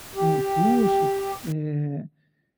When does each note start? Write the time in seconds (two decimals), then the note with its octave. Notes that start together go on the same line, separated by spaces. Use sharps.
0.15 G4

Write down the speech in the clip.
um curso. É,